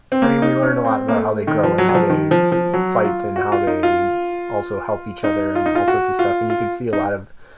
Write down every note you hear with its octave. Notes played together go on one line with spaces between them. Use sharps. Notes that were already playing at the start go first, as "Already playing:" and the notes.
C4
A#3
D#4
C#4
C4
A#3
A3
D#3
F3
F#3
F#3
F3
D#3
F3
F3
F#3
F4
F#4
F4
D#4
F4
D#4
F4
D#4
F4
F#4
F4
F4
D#4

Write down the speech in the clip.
I mean, we learned a lot about how they grow and how they fight and how they also help each other and all sorts of stuff. And you could see a lot of